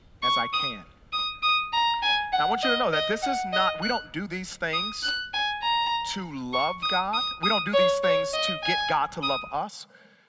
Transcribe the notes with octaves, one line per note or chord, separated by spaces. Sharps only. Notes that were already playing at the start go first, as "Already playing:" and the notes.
C#6
D#6
D#6
D#6
A#5
G#5
F#5
D#5
D#5
F#5
D#5
F#6
D#6
F#6
G#5
A#5
C#6
D#6
D#6
D#6
C#5
C#5
D#5
G#5
D#6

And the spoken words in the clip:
as I can? Now, I want you to know that this is not, we don't do these things to love God. We don't do these things to get God to love us.